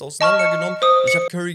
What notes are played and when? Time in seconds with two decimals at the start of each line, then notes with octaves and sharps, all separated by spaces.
0.21 D#5 A5 C#6 F6
0.39 C#7
0.82 C5 D#6
1.07 C#7